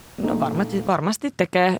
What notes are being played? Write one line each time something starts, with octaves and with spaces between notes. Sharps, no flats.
A#1 A#2 A3 D#4